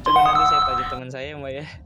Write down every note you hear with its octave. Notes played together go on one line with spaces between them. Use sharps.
C6
F#5
D#6
E6